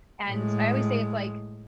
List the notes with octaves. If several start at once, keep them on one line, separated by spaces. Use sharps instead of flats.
A2 G#3